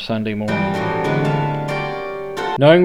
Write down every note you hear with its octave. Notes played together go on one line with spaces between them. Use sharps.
E3 F3 G3 A#3 C4 G5
A2 E3 F#3 A3
D3 E3 G#3 A3 B3
A4 E5 F5 A5
G4 A#4 C#5 D5 C6
F4 A4 A#4 C5 F#5